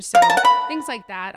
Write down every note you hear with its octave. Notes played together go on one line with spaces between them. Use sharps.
F5
A#5
A5
F#5
B5